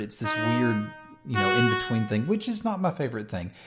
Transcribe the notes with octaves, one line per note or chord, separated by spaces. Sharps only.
D#4
F#4